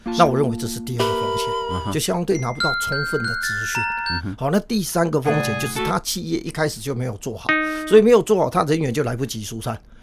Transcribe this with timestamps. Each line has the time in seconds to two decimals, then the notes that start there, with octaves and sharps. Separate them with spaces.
0.06 A#3 F4 A5
1.00 G4 A#4 B4 E5 B5
2.35 C7
2.60 F6
2.92 G6
3.24 F#6
3.43 A6
3.75 A#5
4.06 G6
5.26 C2 A2 G#4 D5 F#5
5.76 A3 F#4 A4
7.49 D#4